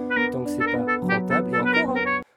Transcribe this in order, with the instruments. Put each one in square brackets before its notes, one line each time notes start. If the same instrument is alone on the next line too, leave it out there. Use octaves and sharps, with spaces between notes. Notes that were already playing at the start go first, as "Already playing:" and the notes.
Already playing: [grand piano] B3 D4
[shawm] B4
[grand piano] B3 [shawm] A#4
[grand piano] D4
[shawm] A4
A#4
[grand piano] B3
[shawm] A4
[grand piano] F#3
[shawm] G4
[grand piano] B3 [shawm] A4
[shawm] A4
[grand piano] B3
[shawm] B4
A#4
[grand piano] B3
[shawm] A#4
C#5